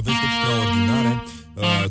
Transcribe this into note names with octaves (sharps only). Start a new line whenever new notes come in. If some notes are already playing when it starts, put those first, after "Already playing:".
A#3
F3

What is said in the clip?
vești extraordinare, uh,